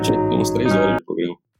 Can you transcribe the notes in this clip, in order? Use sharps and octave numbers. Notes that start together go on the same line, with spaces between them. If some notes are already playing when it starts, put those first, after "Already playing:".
Already playing: A1 G#2 F#3 D#4
D#4
C#4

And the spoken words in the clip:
tinha umas três horas de programa.